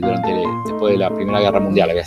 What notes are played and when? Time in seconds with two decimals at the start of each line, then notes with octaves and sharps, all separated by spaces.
0.02 A#2 F5
0.23 A3 D#4 A5
0.45 A#2 C6
0.65 A3 D#4
0.86 A#2
1.07 A3 D#4
1.28 A#2 C#6
1.49 A3 D#4
1.70 F3